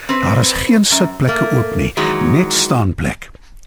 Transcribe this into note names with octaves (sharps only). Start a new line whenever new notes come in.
C4 B4
F#2
A3 A#3
D#3 E3 F#3 G#3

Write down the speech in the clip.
Daar is geen sitplekke oop nie, net staanplek.